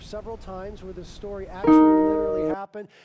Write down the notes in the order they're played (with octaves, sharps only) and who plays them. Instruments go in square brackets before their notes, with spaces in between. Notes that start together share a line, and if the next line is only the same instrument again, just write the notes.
[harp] D#4 A#4